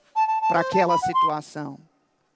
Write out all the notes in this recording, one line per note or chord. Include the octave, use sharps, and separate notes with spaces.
A5
A5
A5
C5
A5
B5
F#5
C6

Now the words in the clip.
para aquela situação.